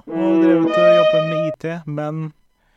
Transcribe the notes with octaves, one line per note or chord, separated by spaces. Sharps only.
E3
D#5